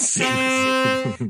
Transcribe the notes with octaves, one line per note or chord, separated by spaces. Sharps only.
C4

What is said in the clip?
Sí, sí.